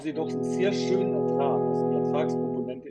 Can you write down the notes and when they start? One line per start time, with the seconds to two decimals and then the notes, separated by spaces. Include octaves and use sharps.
0.13 B2 E3 B3 G#4